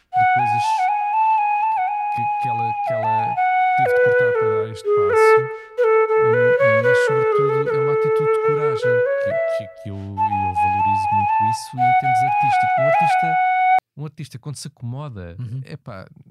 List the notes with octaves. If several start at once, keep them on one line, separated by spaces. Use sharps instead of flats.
F#5
G#5
A5
F#5
G#5
A5
G#5
A5
F#5
G#5
E5
A5
G#5
F#5
B4
A4
G#4
B4
A4
B4
A4
A4
B4
C#5
B4
A4
G#4
A4
B4
A4
B4
C#5
E5
A5
G#5
G#5
A5
G#5
A5
G#5
A5
F#5
F#5
G#5
F#5
E5
G#5
F#5